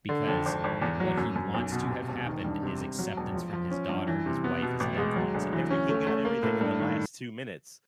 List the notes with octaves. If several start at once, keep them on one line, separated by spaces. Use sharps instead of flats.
D3
F2
G#1
G#1
E2
F#3
F#2
F#2
B1
B2
C3
E1
D#3
G2
C3
C3
F#3
E1
F3
F3
C#4
G2
E3
C3
B3
B2
A1
G#3
F#3
D2
E3
C#4
A3
A3
A#3
A2
G2
D#3